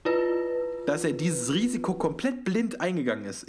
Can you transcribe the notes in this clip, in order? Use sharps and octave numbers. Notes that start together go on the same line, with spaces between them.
E4 F4 B4